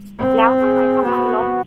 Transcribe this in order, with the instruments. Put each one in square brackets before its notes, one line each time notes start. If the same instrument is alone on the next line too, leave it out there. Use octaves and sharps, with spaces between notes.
[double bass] C4
[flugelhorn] G#4
[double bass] B3 [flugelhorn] F#4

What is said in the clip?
แล้วทำไมต้องมันลบ